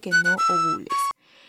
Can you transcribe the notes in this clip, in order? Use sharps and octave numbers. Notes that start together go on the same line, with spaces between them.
F#6
F#6
E6
C#6